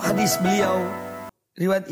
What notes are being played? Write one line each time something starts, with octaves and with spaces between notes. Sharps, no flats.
D2 C#3 E3 B3 E5
F#5
E5
F#5
G2 F#3 B3 D4 E5